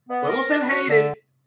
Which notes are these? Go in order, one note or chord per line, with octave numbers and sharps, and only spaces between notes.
B3
A#4
D4
F#4
D3